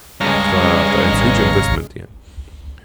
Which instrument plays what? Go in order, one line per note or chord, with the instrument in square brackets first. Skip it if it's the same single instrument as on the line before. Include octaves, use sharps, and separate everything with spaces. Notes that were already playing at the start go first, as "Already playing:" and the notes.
[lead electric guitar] G2 [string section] C#3 G#3 [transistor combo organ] C#5 F5 A#5
[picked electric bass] G#1